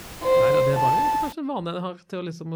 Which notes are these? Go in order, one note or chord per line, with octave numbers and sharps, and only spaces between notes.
C5
A5